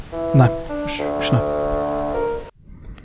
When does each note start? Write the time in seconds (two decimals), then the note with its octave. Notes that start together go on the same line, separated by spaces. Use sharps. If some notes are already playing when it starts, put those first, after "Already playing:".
0.12 E3
0.69 D4
0.99 D2
2.15 A#4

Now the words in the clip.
Ne, už, už ne.